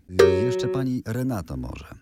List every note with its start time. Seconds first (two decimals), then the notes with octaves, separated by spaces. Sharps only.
0.19 F#3 G4 G#4 A#4